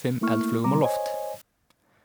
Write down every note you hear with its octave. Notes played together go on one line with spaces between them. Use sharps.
A3 A#3 E4 C#6 F6
C3 G3 C4 A#5 D6
C5 C#5 D#5 G#5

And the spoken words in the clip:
5 eldflugum á loft.